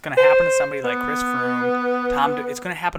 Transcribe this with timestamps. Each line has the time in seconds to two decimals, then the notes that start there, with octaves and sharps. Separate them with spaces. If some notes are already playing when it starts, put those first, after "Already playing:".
0.17 C5
0.84 B3